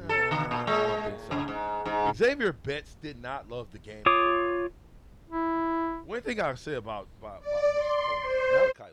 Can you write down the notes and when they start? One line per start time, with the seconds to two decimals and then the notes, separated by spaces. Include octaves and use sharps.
0.09 A4
0.31 D3
0.51 A#2
0.67 G#3
1.31 C#3
1.48 G#2
1.86 G#2
4.06 F4 C#5 D6 D#6
5.30 E4
7.40 D5
7.76 C6
8.20 C5